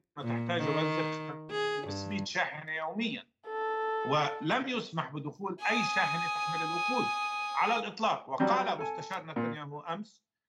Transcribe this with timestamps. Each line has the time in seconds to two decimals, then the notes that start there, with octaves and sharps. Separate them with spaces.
0.22 A#2
0.57 D#3
1.51 G#4
1.87 G2
3.47 A4
5.61 G#5 D#6
8.39 F#3 G3 C4
8.78 A4 G#5
9.36 A#2